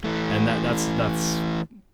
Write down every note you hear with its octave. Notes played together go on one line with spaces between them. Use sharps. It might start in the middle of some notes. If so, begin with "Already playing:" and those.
E3 A3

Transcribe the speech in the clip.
And that that's that's